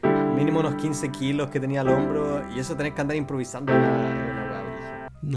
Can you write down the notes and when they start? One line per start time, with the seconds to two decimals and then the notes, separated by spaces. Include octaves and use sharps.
0.03 D3 G3 E4 G4
1.85 G3 C4 E4 G4
3.67 C3 A3 E4 G4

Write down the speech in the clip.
Mínimo unos 15 kilos que tenía al hombro. Y eso tenés que andar improvisando una, una wea brigia.